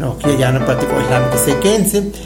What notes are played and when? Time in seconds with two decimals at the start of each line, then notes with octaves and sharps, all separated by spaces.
0.24 A2 D5
0.42 E5
0.60 A3 D5
0.78 B4
0.90 A4
0.96 A2 B4
1.08 B4
1.15 D5
1.32 A3 B4
1.50 B4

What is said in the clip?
ya no pa tikoislami se kense